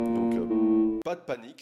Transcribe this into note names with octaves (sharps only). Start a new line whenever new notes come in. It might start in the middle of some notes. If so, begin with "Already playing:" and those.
Already playing: A#2
A2